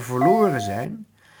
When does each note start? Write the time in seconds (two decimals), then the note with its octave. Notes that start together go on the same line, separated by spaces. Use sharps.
0.21 F5